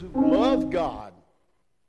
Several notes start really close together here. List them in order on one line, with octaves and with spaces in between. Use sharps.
C4 C#4 D#4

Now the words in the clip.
who love God,